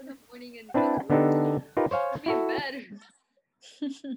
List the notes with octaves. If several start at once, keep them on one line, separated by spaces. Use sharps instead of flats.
C4 D4 E4 B4 A5
D3 B3 D4 D#4 G4 A4
D#4 F4 G4 A#4 B4
C5 C#5 F5 G#5
E4 F#4 A4